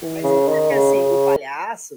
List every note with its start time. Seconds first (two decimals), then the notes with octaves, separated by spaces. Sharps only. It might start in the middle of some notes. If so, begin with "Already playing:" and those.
0.24 C#3
0.48 D#3
0.71 C#3
0.94 C#3